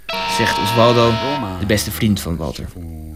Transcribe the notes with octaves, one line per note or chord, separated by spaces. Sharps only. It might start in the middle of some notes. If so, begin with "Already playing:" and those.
A#4 E5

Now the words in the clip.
Zegt Osvaldo, de beste vriend van Walter.